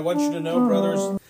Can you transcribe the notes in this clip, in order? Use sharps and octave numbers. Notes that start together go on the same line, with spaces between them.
D4
B3
G3
G3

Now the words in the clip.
want you to know, brothers,